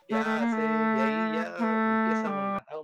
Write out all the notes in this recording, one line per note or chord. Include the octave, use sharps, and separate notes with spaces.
A3
A3
A#3
A3
A#3
A3
A3
G3